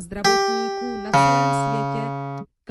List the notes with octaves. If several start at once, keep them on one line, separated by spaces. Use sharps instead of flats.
G4
C#3